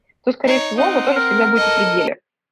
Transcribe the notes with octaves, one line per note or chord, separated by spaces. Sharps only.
D#4 C#5
C4 D#4 F#5
A#4
A4 D#5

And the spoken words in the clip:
то, скорее всего, вы тоже всегда будете в пределе.